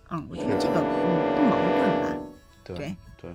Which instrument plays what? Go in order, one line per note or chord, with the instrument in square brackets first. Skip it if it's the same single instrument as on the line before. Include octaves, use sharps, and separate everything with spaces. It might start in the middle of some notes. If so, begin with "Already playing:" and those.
[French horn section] C#3 E3 F#3 A#3 B3 D4